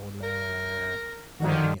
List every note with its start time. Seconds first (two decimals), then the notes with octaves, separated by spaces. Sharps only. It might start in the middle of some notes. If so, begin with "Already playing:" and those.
0.23 A#4
1.40 D3 D#3 F3 F#4